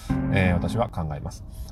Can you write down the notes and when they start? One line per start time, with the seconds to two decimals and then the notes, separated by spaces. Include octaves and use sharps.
0.09 C#3 F#3 A3 C4
0.43 A2 G#3 C4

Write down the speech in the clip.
えー、私は考えます。